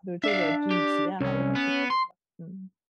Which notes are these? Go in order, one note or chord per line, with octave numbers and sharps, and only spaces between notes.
D4 E5 F5
G4
C2 C#4
B3
C6